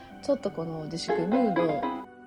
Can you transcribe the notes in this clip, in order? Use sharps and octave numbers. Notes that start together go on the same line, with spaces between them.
F4 F#4 G#4 A4
C4 B4 C5 F5
E4 G#4
F5
C4 E4 G#4 B5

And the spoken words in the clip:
ちょっとこの自粛ムード